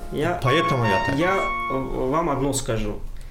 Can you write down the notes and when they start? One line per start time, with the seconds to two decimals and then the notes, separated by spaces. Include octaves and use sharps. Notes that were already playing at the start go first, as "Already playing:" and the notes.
Already playing: G#3 F4
0.44 G#3 F4 C#6
0.83 A#5
1.21 A#3 F4 C#6